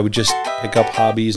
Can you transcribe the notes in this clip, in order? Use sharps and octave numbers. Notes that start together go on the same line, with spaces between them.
D5
F#4 A4 A5 C6
G4 B4 D#5 E5
F#4 G4 A4 B4
G4 D5 D#5 G5